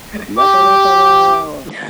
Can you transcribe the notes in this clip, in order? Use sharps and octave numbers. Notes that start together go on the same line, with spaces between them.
G4 D6